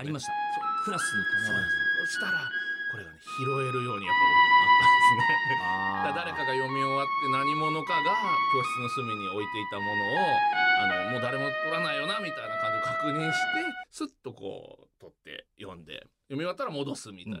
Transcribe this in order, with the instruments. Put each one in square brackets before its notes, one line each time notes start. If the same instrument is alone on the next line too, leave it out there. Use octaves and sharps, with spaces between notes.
[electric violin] G#5
E6
G#6
F#6
G#6
D#6
B5
A#5
G#5
A#5
C#6
B5
C#6
D#6
B5
A#5
G#5
F#5
D#5
E5
F#5